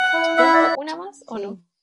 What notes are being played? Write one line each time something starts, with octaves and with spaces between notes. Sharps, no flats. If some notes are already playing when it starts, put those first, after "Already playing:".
Already playing: F#5
E4
E4 E5
D5